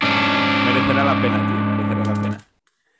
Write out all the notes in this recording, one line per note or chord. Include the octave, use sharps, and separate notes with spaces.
G#2 C#4 D4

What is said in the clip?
merecerá la pena, tío, merecerá la pena.